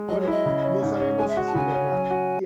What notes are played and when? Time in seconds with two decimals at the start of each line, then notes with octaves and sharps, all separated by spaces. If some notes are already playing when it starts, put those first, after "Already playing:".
Already playing: G#3
0.09 F#3 D#5
0.20 C#5
0.28 E4 D#5
0.46 C#3
0.64 C#4
0.83 G#2
1.00 C#4
1.19 G#3 G#5
1.28 E5
1.37 F#4
1.47 A5
1.55 C#3 G#5
1.74 C#4
1.92 F#3
2.11 F#4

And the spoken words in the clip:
Bueno, no sabemos si sirve o no, y